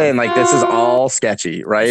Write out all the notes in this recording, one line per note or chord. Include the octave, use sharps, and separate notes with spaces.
F4 F#4